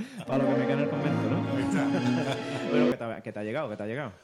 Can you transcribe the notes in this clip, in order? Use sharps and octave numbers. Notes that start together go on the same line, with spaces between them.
A#3 C4 C#4 D5
F#2 A2 E3 D#4 F5
C#4
B2 A4 G#5 F6 G6 G#6
E5
B3 F4 A4 B4 C#5 D#5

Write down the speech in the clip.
Para lo que me cae en el convento, ¿no? Ahí está. bueno, que te, ha- que te ha llegado, que te ha llegado.